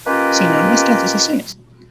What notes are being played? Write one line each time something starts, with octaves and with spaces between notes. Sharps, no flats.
A#3 C#4 F4 G4 B4 D#5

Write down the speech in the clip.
sino nuestras decisiones,